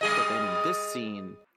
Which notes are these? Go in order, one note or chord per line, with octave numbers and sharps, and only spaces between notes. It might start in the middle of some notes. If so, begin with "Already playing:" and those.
G3 G#4 D#5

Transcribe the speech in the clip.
But then in this scene,